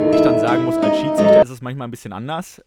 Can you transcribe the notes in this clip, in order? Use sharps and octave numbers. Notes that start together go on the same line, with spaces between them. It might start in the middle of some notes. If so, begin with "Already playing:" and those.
Already playing: E2 D#3 A3 D#4
E4 E5
E4 E5
D#4 D#5
G#2 F#3 A3 D#4 D#5